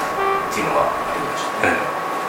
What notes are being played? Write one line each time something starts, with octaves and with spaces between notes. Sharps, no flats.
G4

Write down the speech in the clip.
いうのがありました、ね、